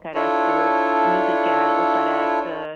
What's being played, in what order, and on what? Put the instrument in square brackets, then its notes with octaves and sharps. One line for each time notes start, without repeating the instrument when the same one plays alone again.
[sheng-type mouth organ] D4 E4 F4 A4 C#5